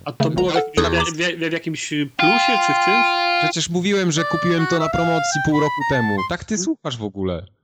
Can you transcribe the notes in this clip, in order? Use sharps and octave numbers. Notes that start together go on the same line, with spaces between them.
C#3 A3
G1 C#2 A#5
A4 F#5 F6
E2 A4 D#6 F#6
A#5 D6
F4 G5
D5
F#4
E5
F5
G5
B5
A#5
A5
C6